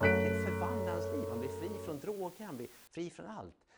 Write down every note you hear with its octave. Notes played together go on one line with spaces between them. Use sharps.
F#2 A3 F#6 B6 D7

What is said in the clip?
Han verkligen förvandlar hans liv. Han blir fri från droger, han blir fri från allt.